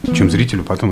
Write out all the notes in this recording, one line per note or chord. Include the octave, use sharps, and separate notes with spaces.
E3 A#3 B3 C#4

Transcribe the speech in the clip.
чем зрителю потом